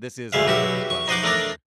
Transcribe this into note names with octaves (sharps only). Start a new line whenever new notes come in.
D2 G#3 E5 F5
B1 F#4 G4 E5
C#6
D#4 C5 D#5 F#5 D6
A3 D4 A#4 D5